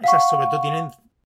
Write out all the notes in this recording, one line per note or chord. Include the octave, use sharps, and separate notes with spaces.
F5 F#5 C#6